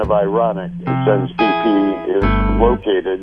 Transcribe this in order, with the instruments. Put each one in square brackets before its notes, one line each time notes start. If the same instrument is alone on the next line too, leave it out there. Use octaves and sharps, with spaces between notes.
[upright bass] E3 F3
[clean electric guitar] C3
E4 G#4
[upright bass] G1 [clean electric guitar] G2 A3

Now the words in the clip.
of ironic since BP is located